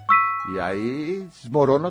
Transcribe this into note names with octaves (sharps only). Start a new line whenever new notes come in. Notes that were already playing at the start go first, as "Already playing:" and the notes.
C#6 E6 B6 D#7